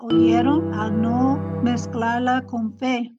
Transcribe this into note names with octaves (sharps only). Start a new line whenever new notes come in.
G2 E3 E4